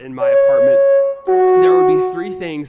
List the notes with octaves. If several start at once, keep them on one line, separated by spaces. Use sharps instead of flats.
C#5
F#4